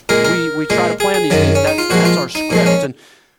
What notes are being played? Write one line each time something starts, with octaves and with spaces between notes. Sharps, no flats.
A#2 G#3 A#4
A#4
A#2 G#3
G#4
G#4
F#2 D#3 F#3
C#4
D#4
F4
A#2 F3 G#3 F#4
F4
D#4
A#2 F3 G#3
C#4